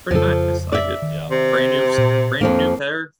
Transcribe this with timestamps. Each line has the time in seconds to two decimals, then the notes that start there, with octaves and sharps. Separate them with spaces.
0.11 F2 C#3 F3 A4
0.72 D5 E5
1.02 D#3
1.30 C3
1.98 A#2
2.41 F2 F3 A#3 D4